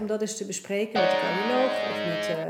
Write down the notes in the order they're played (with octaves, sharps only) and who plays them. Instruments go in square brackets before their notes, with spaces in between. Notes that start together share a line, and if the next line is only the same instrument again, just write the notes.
[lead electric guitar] G#3 D#4 [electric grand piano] C#5 D5 F#5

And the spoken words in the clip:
om dat eens te bespreken met de cardioloog of met,